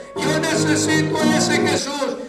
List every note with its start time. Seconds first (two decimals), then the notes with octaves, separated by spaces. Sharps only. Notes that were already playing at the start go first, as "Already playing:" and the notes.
Already playing: C#5
0.16 G2 D#3
0.51 G#2 D#3
0.85 G2 D#3
1.20 A#2 F3 F#4
1.37 F4
1.54 G#2 F3 F#4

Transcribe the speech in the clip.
Yo necesito a ese Jesús.